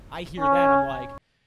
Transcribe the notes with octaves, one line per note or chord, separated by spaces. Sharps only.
C#4